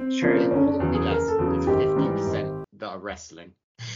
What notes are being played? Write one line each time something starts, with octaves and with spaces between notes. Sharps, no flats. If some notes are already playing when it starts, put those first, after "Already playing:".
Already playing: C4
C#3 F3 A#3 D4
F#1 C#4
D4
E2 C#3 F#3
G#4
F#1 A#4
A4
E2 C#3 F#3
G#4
G#1 G4
G#2 E3 G3
G#1